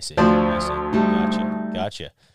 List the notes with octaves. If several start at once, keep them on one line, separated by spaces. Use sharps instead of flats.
D2 F3 C5 D5
G3 A3 D#4